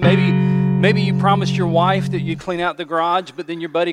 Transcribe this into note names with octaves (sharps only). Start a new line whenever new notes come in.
C#3 F#3